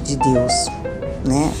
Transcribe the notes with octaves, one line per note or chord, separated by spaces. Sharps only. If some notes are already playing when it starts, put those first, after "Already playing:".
A5
D#5
F5
G#5
C5
C#5